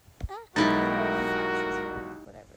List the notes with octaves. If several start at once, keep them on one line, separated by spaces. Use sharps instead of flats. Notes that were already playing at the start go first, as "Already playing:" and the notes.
B1 G#3 D#4 E4 F#4 G4 A#4 A6